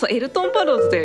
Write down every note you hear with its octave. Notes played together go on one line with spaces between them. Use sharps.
C5
D5
C5
A#4